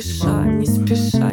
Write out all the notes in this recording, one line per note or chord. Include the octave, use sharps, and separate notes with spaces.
G2 D3 F3
A3
G#2 A#3
A#3
C3 A3